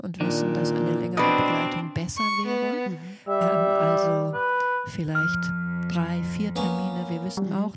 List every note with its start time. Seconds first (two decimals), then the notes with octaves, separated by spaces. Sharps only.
0.20 A#2 D#3 D4
1.17 B2 C4 D4 B4 D5 D#5
2.17 C#6
2.46 B3
3.29 G3 E5
4.34 B4
5.15 F2 F6
6.56 A#3 B3 C#4
7.37 G3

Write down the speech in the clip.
und wissen, dass eine längere Begleitung besser wäre. Mhm. Ähm, also vielleicht drei, vier Termine. Wir wissen mhm. auch,